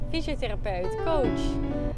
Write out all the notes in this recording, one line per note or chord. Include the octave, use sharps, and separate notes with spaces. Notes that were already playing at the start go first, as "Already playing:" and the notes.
Already playing: B3 D4
A4
G4
F#4
F#2 D3 C#4 E4
C#4
B3 D4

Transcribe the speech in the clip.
fysiotherapeut, coach,